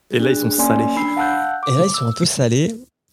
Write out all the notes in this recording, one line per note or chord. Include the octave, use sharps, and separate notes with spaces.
D4 G#4 F#6
A#3 C#4 D5 G#5 C6
D4 B5 E6 C7
F5 F#5 A5 E6 F#6 G6
D6
E6